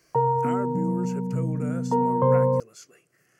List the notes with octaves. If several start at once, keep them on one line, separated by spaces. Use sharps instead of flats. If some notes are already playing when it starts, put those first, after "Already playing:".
C3 A#4 A#5
B3
F#3
F#3
C3
B3
B3 A#4 A#5
C3 C5 C6